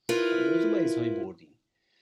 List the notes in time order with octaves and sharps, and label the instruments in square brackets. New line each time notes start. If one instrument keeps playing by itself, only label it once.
[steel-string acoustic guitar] E4 F4 A#4 B4